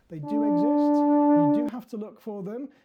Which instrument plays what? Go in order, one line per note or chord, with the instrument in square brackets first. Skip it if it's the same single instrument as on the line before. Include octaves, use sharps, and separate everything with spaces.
[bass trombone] D4